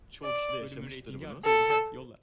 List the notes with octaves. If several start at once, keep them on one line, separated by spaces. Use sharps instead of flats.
D5
A4